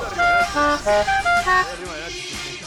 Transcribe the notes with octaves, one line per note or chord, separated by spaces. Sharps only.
F5
D4
G#3
G5
F5
F#4